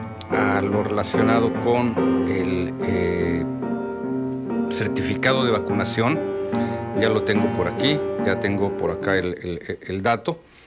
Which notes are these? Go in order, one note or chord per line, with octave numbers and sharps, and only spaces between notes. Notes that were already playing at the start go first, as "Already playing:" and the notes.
Already playing: A2
F3 C4 G4 A#4
A2
F3 C4 G4 A#4
A2
F3 C4 G4 A#4
C3
G3 A#3
C3
G3 A#3
C3
G3 A#3
C3
G3 A#3
A#2
G3 D4
A#2
G3 D4
A#2
G3 D4
A#2
G3 D4
D3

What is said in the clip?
a lo relacionado con el certificado de vacunación. Ya lo tengo por aquí, ya tengo por acá el, dato,